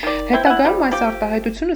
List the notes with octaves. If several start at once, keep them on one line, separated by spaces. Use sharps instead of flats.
D#3 D5
C4 E4 G5
E4 F#5
F3 G3
F3 G4